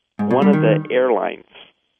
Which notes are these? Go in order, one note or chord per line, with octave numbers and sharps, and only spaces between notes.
G#2
B2
G3
D#3